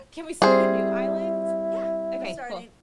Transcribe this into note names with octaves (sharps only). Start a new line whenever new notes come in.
G3 C4 E4 G#4 C5